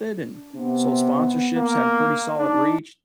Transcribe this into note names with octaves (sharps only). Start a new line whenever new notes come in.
D4
C3 B3
A#3
D4 D#4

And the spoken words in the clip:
it, and sold sponsorships, had a pretty solid reach,